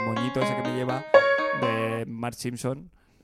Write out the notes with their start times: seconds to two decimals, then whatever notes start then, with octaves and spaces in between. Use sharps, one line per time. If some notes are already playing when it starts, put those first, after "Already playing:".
Already playing: F#4 C5
0.16 C#4
0.41 G#3
0.65 D#4
0.89 D#4
1.14 A#4 C#5
1.38 D#4
1.63 C4